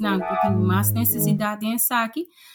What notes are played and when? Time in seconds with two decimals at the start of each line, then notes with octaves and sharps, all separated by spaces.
0.03 D#4 A4 B4
0.19 E5 F#5 G#5 A5 D6 D#6
0.48 G#2
1.09 D#3 G#3